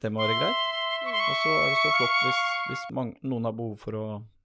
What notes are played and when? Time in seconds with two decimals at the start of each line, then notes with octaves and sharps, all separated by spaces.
0.18 E5 C6
1.05 C#6
1.13 C6
1.20 C#6
1.93 F5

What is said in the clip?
det må være greit. Mm. Og så er det så flott hvis, hvis mange, noen har behov for å